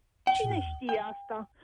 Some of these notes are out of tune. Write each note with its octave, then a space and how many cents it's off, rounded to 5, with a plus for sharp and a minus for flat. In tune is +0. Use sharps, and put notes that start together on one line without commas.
G5 -40
G5 +35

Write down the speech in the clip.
Cine da. știe asta?